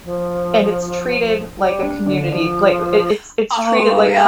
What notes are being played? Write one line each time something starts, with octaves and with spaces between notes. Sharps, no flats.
F3
G3
D4
D3
F3